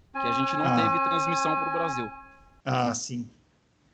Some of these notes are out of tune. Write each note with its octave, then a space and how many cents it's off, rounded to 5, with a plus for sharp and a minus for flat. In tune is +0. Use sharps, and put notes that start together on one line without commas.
C#4 -40 G#5 +0